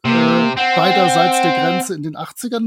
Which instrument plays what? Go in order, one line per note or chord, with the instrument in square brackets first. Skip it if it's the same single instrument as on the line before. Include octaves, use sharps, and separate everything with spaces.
[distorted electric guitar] C3 [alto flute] A#3
[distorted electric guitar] C4 [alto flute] F#5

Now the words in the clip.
äh, beiderseits der Grenze in den 80ern